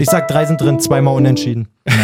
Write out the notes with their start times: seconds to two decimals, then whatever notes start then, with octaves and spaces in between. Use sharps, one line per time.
0.08 E5
0.35 E5
0.63 E4
0.91 B4
1.19 D4